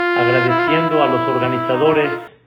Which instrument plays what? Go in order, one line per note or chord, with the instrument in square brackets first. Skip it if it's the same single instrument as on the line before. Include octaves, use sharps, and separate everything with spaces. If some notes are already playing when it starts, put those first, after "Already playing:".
Already playing: [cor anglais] F4
E4
F4
E4
E4
D#4
E4
D#4
F4